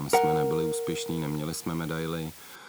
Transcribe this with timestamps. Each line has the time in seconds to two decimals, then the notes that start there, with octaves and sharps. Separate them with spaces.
0.13 A#4 F#5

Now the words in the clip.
My jsme nebyli úspěšní, neměli jsme medaily,